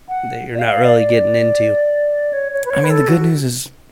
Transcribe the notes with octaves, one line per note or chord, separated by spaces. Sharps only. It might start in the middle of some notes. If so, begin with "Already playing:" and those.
F#5
D5
F5
D5
C#5
C#5
B4
C#5
B4
A4
F#4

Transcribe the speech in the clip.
that you're not really getting into. I mean, the good news is